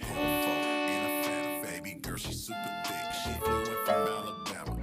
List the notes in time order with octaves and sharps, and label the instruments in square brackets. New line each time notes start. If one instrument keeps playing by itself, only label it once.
[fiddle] D4 F#4
[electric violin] F5 A5
[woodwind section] A4 [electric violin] C#5 C#6
[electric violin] A3 D6 [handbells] C#5 D#5 F5